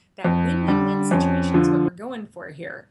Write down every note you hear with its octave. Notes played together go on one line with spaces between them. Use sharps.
F2
D3 G3
F2 C#4
D3 F3